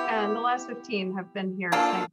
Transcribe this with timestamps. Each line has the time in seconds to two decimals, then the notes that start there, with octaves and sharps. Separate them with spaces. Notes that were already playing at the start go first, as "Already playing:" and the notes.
Already playing: B3 E4 G4
1.72 A#3 D4 F4 A4